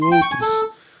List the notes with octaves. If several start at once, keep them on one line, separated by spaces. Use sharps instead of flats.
C6
G5
C#6
G#5
A4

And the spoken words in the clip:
outros,